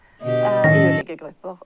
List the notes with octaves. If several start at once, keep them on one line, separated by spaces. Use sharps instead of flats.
B2 D3 G4 D#5
A2 D#3 F#3 C#4 A4 A#6